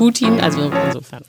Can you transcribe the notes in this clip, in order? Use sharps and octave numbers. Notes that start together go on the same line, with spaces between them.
A2 F3 C#4 C#6
A1 F3 C#4 F4 C#5 A5